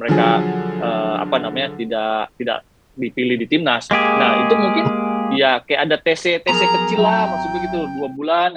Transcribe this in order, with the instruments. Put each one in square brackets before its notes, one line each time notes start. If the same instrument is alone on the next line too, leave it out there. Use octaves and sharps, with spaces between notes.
[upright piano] D3 F3 F#3 G#4
[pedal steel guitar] G#3 A#3 G4 G#4
[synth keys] F3 F#3 B3 [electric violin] G#4 A#4 [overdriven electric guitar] A#5
[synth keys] G#1 F#3 E5 [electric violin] G5